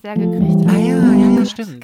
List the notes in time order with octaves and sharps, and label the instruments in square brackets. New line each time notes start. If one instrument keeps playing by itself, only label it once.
[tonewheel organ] F3 A3
E3 G3
F3 A3
G3 B3